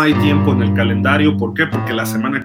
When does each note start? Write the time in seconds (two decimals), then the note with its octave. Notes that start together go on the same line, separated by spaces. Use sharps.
0.12 G2 A#2
1.72 A2